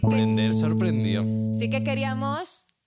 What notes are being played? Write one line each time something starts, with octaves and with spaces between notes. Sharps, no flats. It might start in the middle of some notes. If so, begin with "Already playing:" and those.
A2 A3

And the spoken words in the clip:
sorprender sorprendió. sí que queríamos